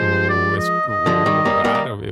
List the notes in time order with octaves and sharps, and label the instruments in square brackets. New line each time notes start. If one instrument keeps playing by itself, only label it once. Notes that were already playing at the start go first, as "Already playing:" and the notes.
Already playing: [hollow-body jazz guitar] F3 G#3 [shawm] C5
[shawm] D5
D#5
D#5
[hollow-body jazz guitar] D3 F3
D#3 G3
G3 A#3
G3 A#3
A#3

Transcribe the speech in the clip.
o árabe